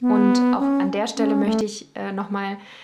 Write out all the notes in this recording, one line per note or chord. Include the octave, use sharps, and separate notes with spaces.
B3
C#4
C#4
A3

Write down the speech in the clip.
Und auch an der Stelle möchte ich äh, nochmal